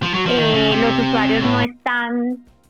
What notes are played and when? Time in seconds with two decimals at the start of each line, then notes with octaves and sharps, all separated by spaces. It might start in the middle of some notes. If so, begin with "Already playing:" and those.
0.03 F3
0.14 F#3
0.26 F3
0.37 D#3
0.54 C#3
0.72 C3
1.40 A2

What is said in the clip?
Eh, los usuarios no están